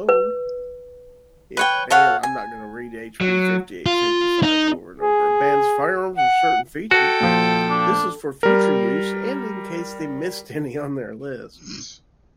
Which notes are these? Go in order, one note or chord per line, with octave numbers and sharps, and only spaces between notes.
B4
B4 C#5 G5
A4 C#5 F5 F#5
G#5
F#3
F4
D#4
G#4
F#5
F#4 A4 G5
A#2 F3
D4
G3 A#4